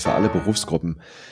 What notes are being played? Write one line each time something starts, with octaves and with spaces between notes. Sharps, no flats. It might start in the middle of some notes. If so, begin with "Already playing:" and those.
E2 A4 C#5
G#3